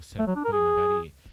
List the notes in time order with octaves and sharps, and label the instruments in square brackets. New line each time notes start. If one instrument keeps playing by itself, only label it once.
[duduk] A3
F#3
D4
A#4
G#4